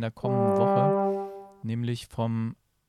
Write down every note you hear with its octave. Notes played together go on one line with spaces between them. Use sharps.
G3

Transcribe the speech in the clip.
der kommenden Woche, nämlich vom